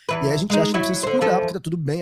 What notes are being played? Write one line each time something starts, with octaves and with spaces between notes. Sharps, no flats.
E2 E3 B4
G#3 D#4
F#3 E4 F#4
D3 C5
E3 F3 A4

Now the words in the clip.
E aí a gente acha que não precisa se cuidar, porque tá tudo bem.